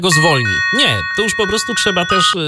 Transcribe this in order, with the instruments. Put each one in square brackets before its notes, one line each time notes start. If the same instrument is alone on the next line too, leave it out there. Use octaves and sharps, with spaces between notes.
[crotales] C#6 A#6
F#6
F#6
F#6
F#6
F#6
D#6